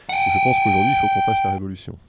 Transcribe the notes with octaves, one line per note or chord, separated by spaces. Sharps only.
F#5 G5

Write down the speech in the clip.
où je pense qu'aujourd'hui, il faut qu'on fasse la révolution.